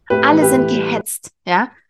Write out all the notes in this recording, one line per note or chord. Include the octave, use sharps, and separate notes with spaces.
A2 G4 B4
E3
G4 B4
A2
G3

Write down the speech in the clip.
alle sind gehetzt, ja.